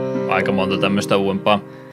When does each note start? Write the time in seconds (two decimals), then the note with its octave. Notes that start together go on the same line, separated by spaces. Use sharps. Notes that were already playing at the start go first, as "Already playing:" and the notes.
Already playing: C3 G3 C4
0.15 G3
0.42 C4
0.69 D#3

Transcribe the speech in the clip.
aika monta tämmöistä uudempaa